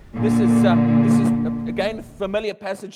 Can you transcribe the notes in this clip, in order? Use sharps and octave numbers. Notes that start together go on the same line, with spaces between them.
A#2 D3